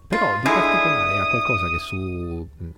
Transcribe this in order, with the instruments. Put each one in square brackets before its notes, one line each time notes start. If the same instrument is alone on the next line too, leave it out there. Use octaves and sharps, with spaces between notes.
[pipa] F4
[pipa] D3 G#3 E4 [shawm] D#6